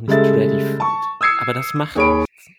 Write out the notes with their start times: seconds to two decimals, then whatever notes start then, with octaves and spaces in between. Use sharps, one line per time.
0.08 C#3 G3 G#3 A4 E5 A6
0.80 A5 C#6
1.21 D#6 E6 G#6 C7 C#7
1.95 D#2 G#4 C#5 B5 D7